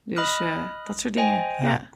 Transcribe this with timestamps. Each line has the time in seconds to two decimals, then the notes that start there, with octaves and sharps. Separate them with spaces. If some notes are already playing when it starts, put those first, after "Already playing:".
0.16 D#5 B5 D#6 F6 F#6
1.17 C5 D#5 G5 G#5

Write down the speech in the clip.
Dus dat soort dingen. Ja, ja.